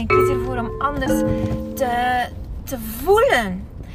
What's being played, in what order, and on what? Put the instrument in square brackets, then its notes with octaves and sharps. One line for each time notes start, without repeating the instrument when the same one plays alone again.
[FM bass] A2 [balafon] F#4 G#4 [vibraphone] A4 C6
[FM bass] A3 [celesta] D#4 C5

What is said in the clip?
Ik kies ervoor om anders te, te voelen.